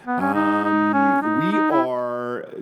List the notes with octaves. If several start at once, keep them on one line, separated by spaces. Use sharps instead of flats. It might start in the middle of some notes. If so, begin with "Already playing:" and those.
B3
C#4
D#4
D#4
C#4
D#4
D#4
E4